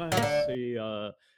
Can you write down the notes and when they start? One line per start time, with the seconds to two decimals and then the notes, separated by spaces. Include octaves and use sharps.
0.12 F#3
0.17 A#3
0.23 D3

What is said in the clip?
Hein. C'est euh,